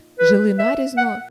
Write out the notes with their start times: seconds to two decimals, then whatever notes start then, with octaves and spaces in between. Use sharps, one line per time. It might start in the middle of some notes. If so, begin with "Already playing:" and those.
0.20 B4
0.59 E5
0.98 F#5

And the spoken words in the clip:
жили нарізно.